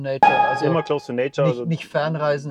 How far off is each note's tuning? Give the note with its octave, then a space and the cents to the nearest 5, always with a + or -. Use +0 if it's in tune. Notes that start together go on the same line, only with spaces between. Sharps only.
G#5 +0